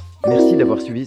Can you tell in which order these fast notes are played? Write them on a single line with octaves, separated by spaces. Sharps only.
D5 F#4 A#4 C4 E4